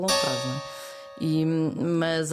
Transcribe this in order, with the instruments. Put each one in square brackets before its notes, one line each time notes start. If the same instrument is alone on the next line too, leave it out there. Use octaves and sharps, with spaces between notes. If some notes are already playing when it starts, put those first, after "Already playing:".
[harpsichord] C#5 D#5 G5 A5 A#5 D6